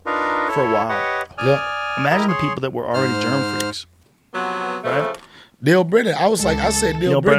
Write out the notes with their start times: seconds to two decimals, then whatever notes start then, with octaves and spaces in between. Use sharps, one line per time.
0.06 D4 D#4 F4 A#4 B4
0.48 E4 A4 C#5
0.89 G4 B4 C#5 D#5 F#5
1.38 D5 G#5 D#6 F6
2.11 E4 G4 A#4 D#5 A#5
2.28 G#4 C#5 C6
2.94 G#2 C5 F6
4.34 C3 F3 F#3 B3
4.84 A2 C#3 F3 A3
6.39 C#2 G#3 A4